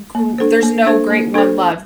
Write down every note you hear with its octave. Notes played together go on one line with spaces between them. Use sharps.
A#3
D4 A4 C5
A#3
D4 A4 C5
A#3
D4 A4 C5